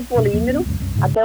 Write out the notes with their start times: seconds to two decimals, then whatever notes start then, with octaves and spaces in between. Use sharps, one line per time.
0.15 F#1 B2 D4
0.33 F#1 D#2 F3 A#3
0.47 D#1 B3 C#4
0.65 C#2 F#2
0.80 C2 F#2
0.95 G#2 C#3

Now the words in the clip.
o polímero até